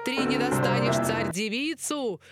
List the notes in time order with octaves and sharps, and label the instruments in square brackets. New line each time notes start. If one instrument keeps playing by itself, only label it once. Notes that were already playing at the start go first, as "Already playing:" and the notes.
Already playing: [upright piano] A#4
D2 D3 A3 C4
C2 C3 G3 D4 C5
C5
D5
F2 E3 A#3 D4 E5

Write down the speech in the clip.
три не достанешь царь-девицу